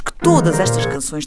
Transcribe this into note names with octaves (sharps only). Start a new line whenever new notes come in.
E3 G#3 A#3 B3 F4
D#3 D#4
G4 A#4 C5 D5
A#2
A#1 A5 G#6 C#7